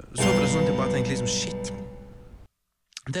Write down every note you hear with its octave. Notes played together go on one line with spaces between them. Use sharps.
B1 G2 F5 C6